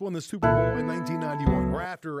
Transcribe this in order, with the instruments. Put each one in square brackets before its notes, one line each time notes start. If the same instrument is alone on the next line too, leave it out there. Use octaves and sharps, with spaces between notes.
[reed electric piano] C2 A#2 F#6 [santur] E4 A4
[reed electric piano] B3
[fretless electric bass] C#2 F#3 [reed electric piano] B3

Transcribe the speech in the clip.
won the Super Bowl in 1991, or after,